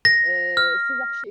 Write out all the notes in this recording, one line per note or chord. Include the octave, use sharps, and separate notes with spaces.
A#6
F6